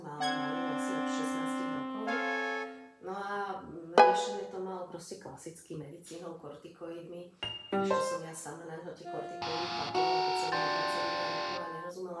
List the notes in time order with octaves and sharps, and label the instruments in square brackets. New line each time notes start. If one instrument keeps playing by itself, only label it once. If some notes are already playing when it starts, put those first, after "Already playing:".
[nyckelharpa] C4 [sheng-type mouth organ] D4 [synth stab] F#5 G#6
[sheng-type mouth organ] A4 C#5 G#5 [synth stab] F5
[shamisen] B4 G#5
[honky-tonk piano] F7
G3
C5
[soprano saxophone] F4
[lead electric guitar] F#2 A#2 [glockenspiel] G#5
[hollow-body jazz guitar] F#4 [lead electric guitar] A4 A#4
[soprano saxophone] D4 [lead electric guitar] F4 G4 [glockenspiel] C6 G6 A6